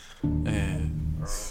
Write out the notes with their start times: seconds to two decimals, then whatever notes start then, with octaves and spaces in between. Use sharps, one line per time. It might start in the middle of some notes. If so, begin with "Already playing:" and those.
0.23 D1 D#2 D4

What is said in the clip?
man, Earl.